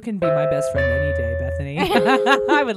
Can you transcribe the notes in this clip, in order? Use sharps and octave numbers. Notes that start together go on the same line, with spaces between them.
C5 E5 E6
E2 C#5 A6
G#4 C5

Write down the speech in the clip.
can be my best friend any day, Bethany. I would